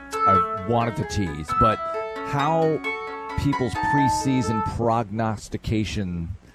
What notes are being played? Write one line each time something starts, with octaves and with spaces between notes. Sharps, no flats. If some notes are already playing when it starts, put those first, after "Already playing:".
Already playing: C#4
A4 E6
A3
A3
D#4
G#4
B3
B3 E6
E4
A4
C#4
C#4 D#6
F#4
A4 C#6
C#4
C#4 B5
F#4 B5
D#4 A5
D#4
A4
A4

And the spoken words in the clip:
I wanted to tease, but how people's preseason prognostication